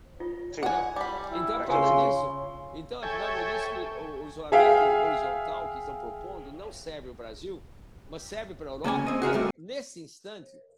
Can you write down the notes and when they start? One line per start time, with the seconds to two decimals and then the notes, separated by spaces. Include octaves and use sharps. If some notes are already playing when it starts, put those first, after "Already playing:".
0.20 F4
0.63 F#5 G#5
0.96 G3 B5
1.31 E4
1.68 C#3 F4 G#5 C6 C#6
3.03 A4 C#5 E5 G5 G#5
4.52 G#4 E5 F5 G5
8.84 C#2 A#3 C#4 G#5
9.06 C4 D#5
9.22 F#4 G#4 A#4 E5
9.33 A#2 G3 A3